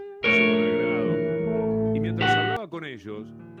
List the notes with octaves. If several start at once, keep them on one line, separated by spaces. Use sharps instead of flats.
A#1 A3 A#4 C#5
E3
A1 A3
G2 G4 F#5